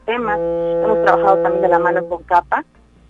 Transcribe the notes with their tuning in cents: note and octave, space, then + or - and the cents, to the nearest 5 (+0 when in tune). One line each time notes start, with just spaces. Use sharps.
E3 +40